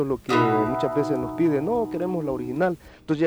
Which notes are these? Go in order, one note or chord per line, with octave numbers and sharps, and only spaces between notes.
B2 F#3 D#4 E5